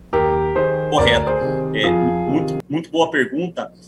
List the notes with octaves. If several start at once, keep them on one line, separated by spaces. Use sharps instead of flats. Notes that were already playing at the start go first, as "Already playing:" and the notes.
D#2 G4 A#4
D#3 G#4 C5
D2 A#4 D5
G#4 C5
C3 D#3
F2 F4 G#4
C3 D#3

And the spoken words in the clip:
Correto. É, muito, muito boa pergunta.